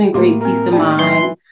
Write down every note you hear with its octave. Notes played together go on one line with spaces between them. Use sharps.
A2 A#3 G4 C6 D6
A3 C4 A#4
G3 D#4 A5
E3 F#3 C6